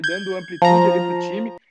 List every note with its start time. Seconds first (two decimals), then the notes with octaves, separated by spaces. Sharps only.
0.04 G6 G#6
0.62 F3 A#5